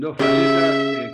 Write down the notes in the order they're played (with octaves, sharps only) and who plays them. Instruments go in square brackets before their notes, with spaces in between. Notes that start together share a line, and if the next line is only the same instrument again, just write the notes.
[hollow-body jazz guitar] C#3 G4 [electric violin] E5